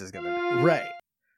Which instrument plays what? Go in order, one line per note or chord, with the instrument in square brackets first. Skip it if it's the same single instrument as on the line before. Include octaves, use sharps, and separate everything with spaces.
[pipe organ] F4 [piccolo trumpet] F5